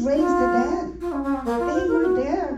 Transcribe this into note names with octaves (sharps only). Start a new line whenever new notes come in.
F4
F4
C#4
C#4
C4
A#3
F4
C5
A#4
F#4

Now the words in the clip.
raised the dead. They were there